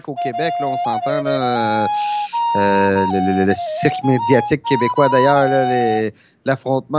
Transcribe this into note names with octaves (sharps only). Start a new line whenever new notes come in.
F5
F5
G#5
F#5
F5
D#5
D#5
F#5
G#5
A#5
A#5
F#5
F#5
F5
D#5
F5
F#5
G#5
A#5
G#5
A#5
B5
B5
A#5
B5
A#5
G#5
F#5